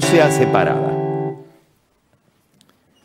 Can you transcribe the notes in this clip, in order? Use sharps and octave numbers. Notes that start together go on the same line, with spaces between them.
D3 E3 C#4 E4 G4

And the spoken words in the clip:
sea separada.